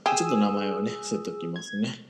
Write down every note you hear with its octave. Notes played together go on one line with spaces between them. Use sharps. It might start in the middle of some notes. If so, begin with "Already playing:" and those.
G4 G#4 D#6 E6
G#6